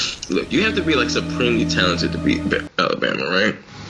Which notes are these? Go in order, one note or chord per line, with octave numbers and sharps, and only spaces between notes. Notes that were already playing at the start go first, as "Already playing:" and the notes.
E2 D4 D#5